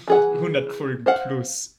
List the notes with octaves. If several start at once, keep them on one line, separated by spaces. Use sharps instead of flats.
E3 G#4 F#5
C5 F5 F#5